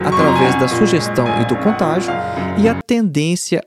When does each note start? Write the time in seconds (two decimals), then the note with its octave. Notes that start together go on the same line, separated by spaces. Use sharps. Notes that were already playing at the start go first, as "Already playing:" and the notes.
Already playing: F#1 F2 D#3 F#3
0.12 C#6
0.17 F2 C6
0.28 A#5
0.35 G#5
0.44 C#4 F#5
0.71 A#2
0.99 G#3
1.26 A#1 G#5
1.54 C#4
1.67 F#5
1.82 A#2
2.08 F#1 F5
2.37 F#2
2.64 C#3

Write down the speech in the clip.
através da sugestão e do contágio e a tendência